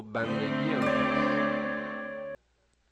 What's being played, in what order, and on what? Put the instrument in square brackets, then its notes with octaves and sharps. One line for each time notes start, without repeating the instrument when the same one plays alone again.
[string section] D2 C4
[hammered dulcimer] C#5 D5